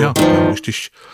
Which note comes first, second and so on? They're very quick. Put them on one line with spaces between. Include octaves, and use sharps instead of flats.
D#3 E2 F3